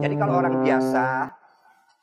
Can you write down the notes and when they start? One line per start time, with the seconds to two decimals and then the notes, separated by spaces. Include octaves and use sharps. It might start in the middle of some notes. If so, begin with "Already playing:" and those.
Already playing: D3
0.25 C3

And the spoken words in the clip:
Jadi kalau orang biasa